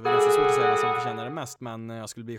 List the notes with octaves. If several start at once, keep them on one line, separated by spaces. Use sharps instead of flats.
G3 F#4 G#4 A4